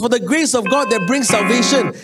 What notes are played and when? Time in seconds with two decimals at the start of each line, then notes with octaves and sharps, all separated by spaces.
0.66 C5
1.30 F#3 G#3 C4 C#4 F4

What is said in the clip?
For the grace of God that brings salvation